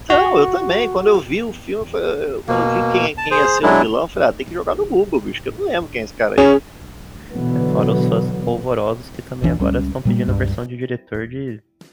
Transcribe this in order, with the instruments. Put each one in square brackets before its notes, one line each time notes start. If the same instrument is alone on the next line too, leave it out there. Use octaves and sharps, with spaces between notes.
[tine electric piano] F#4
[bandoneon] B2 A#3
A5
G#4 C5
F#3 G#3 D4 E4
[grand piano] C#4 [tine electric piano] G#4
[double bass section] B2 D3 E3 F#3 B3
[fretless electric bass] G1 D#2 E3 D4
C#2 G3 C#4
A#2 G3 A#3
C#2 G2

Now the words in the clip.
Então, eu também. Quando eu vi o filme, quando eu vi quem, quem ia ser o vilão, eu falei, ah, tem que jogar no Google, bicho, que eu não lembro quem é esse cara aí. É, fora os fãs polvorosos que também agora estão pedindo a versão de diretor de